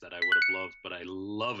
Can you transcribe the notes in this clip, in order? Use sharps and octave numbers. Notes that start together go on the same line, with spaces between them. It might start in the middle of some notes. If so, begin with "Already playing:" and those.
B6
F#6
C#7